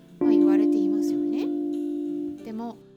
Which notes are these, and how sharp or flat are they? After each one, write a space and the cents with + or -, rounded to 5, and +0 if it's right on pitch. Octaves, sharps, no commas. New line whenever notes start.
D4 +0 F4 +0